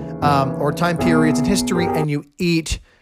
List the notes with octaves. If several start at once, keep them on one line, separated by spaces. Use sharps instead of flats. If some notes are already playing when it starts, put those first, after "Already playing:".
Already playing: D#2 C#3 E3 E4 G#4
D#2 C#3 E3
B1 B2 E4 G#4
B1 B2 G4 A#4
G#4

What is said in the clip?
um, or time periods in history, and you eat